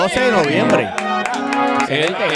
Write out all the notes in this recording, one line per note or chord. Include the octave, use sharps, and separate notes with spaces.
G#3 F#4 B4 F#5
B2 E3 G#3 C4 D#4
G#3 F#4 D#5
B3 C#4 G#4